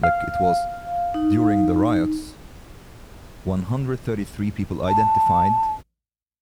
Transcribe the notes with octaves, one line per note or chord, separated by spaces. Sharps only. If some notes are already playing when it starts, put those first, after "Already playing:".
F5
D#4
A5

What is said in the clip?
Like it was during the riots, 133 people identified,